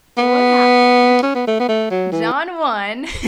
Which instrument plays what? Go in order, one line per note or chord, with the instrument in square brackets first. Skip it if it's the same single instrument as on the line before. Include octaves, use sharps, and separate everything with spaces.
[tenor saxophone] B3
C#4
B3
A3
B3
A3
F#3
E3